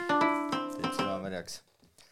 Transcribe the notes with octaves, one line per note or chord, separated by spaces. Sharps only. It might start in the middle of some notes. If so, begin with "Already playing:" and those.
Already playing: F4
D4
E4
C4
C4
C4